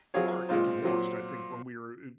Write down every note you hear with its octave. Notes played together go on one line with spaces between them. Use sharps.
F#3 C4 F4 G#4 C#5
A#2 G#3 C4 F4 C5
A#2 F#3 C4